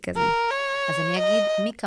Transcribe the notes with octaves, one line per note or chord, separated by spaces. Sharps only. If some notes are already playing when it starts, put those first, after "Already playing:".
A#4
C#5
D#5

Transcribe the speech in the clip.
כזה. אז אני אגיד, מיקה,